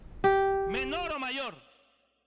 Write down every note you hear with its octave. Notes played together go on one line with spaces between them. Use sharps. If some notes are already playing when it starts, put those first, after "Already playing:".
G4